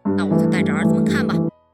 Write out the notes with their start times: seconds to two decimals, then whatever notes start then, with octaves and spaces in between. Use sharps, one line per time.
0.05 G2
0.31 E3 A3
0.56 G2
0.82 E3 A3
1.07 G2
1.33 E3